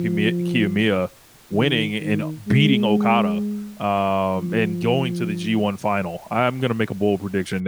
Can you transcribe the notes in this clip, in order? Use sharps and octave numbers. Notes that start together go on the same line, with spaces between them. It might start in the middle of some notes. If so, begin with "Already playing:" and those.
Already playing: F3
D#3
D#3
G#3
F3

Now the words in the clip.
Kiyomiya winning and beating Okada um and going to the G1 final. I'm going to make a bold prediction